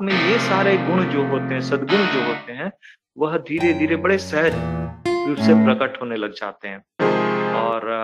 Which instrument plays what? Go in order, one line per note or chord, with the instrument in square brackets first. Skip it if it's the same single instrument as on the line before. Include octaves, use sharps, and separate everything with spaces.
[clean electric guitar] C3 D#3 F3 A3 A#3 C#4
D3 A3 D#4 F#4
[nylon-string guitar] F#2 G5
E2 A#2
F4
[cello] A2 [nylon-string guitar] C#4
[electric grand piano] C3 D#3 F3 G#3 G#4 C5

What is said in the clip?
में ये सारे गुण जो होते हैं सदगुण जो होते हैं वह धीरे धीरे बड़े सहज रूप से प्रकट होने लग जाते हैं। और